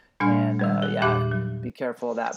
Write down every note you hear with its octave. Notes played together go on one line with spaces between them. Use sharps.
A#2 G3 D4 G#5 F6
D#3 G3 G#3
G#4
E2 A#2 G4 E5 D6 F#6
F#3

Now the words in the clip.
And uh, yeah, be careful of that.